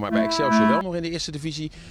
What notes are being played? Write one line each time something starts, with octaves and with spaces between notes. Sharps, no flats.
A3 E4
A3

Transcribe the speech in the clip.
Maar bij Excelsior wel nog in de eerste divisie